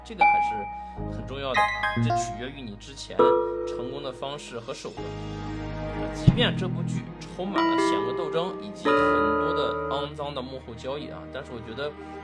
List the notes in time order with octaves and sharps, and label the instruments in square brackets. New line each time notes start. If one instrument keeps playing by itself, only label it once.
[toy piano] G#5
[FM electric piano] D#5 G#5 C6 D#6 A#6 B6
B6
D#5 G#5 C6 G6 G#6
A#2
F4
[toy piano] F4 A4 B4 D6 E6
[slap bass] B2 E3 G#3 B3
[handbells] E4 B5
G4
D4 A4 C#5 B5 D#6 F6